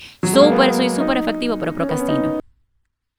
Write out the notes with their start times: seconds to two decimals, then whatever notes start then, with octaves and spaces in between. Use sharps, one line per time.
0.23 F#3
0.33 G#3
0.42 A#3
0.52 B3
1.00 D#4
1.79 C#4
1.89 B3
1.99 C#4
2.08 D#4